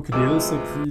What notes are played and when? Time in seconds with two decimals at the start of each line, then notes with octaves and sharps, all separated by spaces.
0.12 D2 C3 F3 G#3 B3 D6 E6